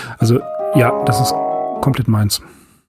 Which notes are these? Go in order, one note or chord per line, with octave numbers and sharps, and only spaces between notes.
F5
D#5
G4
G#3
C#3
F#4
E4
D#3
E5
A3